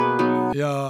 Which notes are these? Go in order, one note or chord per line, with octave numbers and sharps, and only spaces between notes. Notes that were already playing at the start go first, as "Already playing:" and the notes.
Already playing: B2 A#3 G#4 B4
F#3 B3 D#4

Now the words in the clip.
ja,